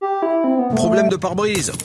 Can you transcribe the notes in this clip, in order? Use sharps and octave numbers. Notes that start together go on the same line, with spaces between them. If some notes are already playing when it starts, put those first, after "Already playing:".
G4
E4
C4
B3
A3
A3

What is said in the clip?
Problème de pare-brise?